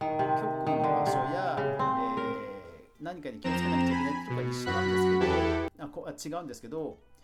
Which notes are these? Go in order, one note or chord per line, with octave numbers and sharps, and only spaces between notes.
D#3
C3
D#3
D3
C3
C#3
C4
A#4
F2 C4 A#5 E7
G#5 B5
B2
F#2 F#4 B5 F#6 B6
E2 E4 G4 A4 B4